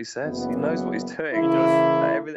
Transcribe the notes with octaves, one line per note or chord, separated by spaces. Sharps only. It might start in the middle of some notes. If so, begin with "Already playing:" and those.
F#1 F#2 E3 B3
C#3 E3 A#3 E4